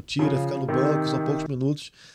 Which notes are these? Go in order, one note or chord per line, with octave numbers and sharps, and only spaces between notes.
C#3 F3
C3 D#3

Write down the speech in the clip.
tira, ficar no banco, são poucos minutos.